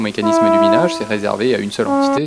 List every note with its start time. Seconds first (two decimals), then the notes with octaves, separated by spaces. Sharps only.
0.23 E4
1.87 C#4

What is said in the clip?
au mécanisme du minage, c'est réservé à une seule entité,